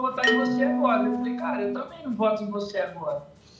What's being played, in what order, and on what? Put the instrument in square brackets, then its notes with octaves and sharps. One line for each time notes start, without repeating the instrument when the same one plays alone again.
[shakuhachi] B3 [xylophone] A4 A#6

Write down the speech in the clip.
votar em você agora. Eu falei, cara, eu também não voto em você agora.